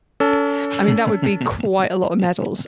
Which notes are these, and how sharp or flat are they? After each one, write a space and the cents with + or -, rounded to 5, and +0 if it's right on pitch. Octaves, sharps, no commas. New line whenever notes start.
C#4 +40 A4 +15